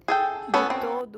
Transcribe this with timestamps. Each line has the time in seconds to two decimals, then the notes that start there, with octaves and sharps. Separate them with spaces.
0.08 G#4 A4 G5
0.54 B3 C#4 A4
0.70 C4